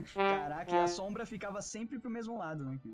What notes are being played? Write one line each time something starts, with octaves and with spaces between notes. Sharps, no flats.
G3
F3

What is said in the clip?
Caraca, e a sombra ficava sempre pro mesmo lado, né?